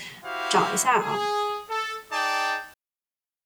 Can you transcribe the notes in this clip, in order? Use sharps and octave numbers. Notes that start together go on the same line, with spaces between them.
E4 F#4 G4 C5 F5
G#4
A4
D#4 G#4 D5 G5 A5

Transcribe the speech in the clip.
找一下啊。